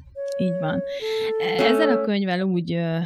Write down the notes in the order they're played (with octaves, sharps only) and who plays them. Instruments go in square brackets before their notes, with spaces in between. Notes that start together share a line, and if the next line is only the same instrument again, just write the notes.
[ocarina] C#5
A4
[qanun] A3 C#4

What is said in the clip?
Így van. Ezzel a könyvvel úgy